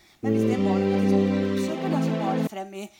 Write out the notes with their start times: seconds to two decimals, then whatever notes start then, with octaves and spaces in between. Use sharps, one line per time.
0.23 A2 G3 C4 G4
0.57 G2
1.61 E3 A3 C4